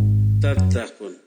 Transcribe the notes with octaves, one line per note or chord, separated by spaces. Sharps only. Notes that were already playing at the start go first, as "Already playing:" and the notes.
Already playing: G#1 G#2
F#2